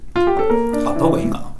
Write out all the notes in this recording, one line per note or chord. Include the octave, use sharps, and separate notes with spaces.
F4
G4
A4
A#3 A#4
D4
E3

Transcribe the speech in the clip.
あった方がいいんかな？